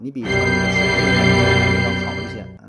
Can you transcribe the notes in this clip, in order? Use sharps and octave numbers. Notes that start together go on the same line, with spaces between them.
C2 F#2 B2 G3 G6 C7